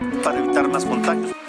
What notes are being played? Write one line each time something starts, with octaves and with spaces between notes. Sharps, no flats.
B3
B3 C#4
F#4
D4
F#4
C#4
F3
A3 F#4
F#4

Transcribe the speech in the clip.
para evitar más contagios.